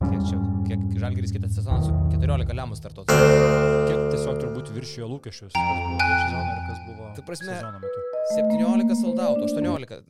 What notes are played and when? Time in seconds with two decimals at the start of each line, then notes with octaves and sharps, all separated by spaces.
0.01 F2 G#2 G3 C#4
1.71 B1 E2 A2 D#3
3.09 D2 C4
5.55 F2 G5 A#5
5.99 G5 G#5 F#6
7.41 G#6
7.63 E6
7.83 B4
8.13 D#5
8.30 A3
8.50 A#3
8.71 A#3
9.07 C5
9.21 D5
9.36 D4
9.62 F#2